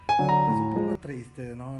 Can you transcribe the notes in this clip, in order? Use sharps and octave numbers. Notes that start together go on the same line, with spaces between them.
G#5
D3 F#3
A#5
A2
F3 G#3